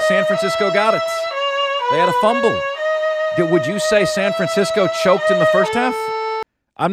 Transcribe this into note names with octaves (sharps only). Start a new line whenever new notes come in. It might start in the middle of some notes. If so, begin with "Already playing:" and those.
Already playing: D#5
E5
C#5
B4
C#5
D#5
D#5
E5
D#5
A4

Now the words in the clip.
San Francisco got it. They had a fumble. Did, would you say San Francisco choked in the first half? I'm